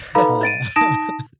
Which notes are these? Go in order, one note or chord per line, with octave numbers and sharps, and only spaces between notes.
D#4 A4 B4 F5 A#5 B5
A6 D7 D#7
D#4 A5 D#6 A#6 D7 E7